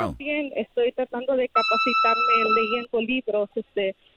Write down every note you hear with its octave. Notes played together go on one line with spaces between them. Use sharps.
E6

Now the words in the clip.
también estoy tratando de capacitarme leyendo libros, este,